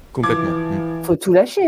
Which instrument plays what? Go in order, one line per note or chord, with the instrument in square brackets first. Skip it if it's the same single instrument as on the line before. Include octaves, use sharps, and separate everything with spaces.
[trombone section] E3 [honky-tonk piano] F3 D6 G#6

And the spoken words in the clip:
Complètement. Il mm. Faut tout lâcher.